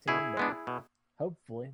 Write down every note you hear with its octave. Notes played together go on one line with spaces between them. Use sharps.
B2 E4 G#4
G#3 B3 D4
B2